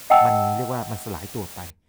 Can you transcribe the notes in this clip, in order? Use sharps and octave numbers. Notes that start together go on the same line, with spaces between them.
D#5 F#5 G5 A5 E6